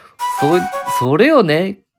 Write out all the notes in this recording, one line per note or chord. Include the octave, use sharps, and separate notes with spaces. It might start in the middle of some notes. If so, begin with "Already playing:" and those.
B5
G5
F#5
C#5
B5